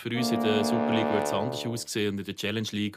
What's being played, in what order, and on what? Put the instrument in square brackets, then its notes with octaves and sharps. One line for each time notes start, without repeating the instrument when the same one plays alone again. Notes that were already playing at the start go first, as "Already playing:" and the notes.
[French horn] D2 [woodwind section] A#3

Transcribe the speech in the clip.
Für uns in der Super League wird es anders aussehen und in der Challenge League.